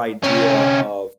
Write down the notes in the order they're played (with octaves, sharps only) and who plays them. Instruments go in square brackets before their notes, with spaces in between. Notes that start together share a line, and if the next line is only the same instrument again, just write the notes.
[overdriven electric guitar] C3 C#4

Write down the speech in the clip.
idea of